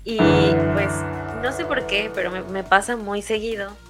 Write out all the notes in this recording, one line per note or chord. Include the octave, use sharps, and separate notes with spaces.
F#2 D3 E3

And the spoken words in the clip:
Y pues no sé por qué, pero me, me, pasa muy seguido,